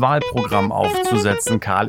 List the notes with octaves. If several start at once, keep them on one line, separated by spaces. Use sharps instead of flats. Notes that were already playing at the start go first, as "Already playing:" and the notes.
B4
B4
A#4
G#4
F#4
F#4
G#4
A#4
B4